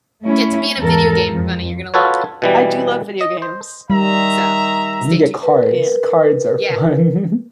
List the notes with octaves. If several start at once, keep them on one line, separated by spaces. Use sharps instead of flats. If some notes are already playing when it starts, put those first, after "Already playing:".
A3 C#4 E4
E2 G#2 A4 A#4
F2 F3
F4 F#4 A4 B4 C#5
B2 E3 G3
D#5
C5
D#3 G3 E5 A#5
A#4 B4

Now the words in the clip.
Get to be in a video game, Ravenna. You're gonna love it. I do love video games. So, And Stay you get cards. Yeah. Cards are Yeah. fun.